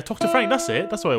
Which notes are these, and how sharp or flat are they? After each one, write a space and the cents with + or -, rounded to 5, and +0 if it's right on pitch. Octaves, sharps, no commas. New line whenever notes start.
E4 +35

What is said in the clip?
Talk to Frank. That's it. That's what it